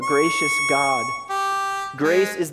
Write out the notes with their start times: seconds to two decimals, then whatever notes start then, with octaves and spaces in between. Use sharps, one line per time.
0.03 C#6
1.30 G4
2.04 G#3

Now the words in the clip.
gracious God. Grace is